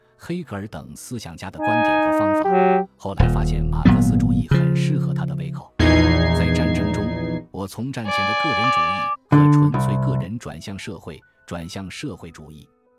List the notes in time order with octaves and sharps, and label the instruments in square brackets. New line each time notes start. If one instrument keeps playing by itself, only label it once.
[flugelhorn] D#4 [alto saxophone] G#5
[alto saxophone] F#3 [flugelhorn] G4
[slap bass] D#1 A#2
G#1 A#2 F#3 B3
C#3 F3
[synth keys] A#1 E2 D#4 G#6 C7
[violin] D5 G#5
[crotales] D6
[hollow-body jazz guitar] D3
C2